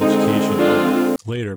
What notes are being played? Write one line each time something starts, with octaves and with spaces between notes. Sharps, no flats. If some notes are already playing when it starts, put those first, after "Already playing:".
Already playing: D3 G#3 C4 D#4
D4 F4